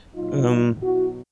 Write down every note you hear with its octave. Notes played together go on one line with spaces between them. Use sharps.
A#2 F#3 D#4 F4
B2 F#3 E4 F#4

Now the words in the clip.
ähm,